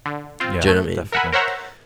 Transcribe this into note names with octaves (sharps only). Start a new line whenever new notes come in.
D3
C4 F4
A3
A#4 E5 F#5 G#5 B5
A#4 C5 C#5 E5 F#5 A#5